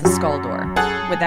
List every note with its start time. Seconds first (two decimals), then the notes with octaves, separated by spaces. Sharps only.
0.05 F#2
0.76 G#4 A4 F#5